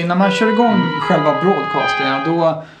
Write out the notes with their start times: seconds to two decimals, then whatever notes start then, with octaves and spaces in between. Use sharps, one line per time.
0.22 B4 B5
0.62 A#4
1.01 G#4
1.79 G5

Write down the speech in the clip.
Innan man kör igång Mm. själva broadcasten, ja, då,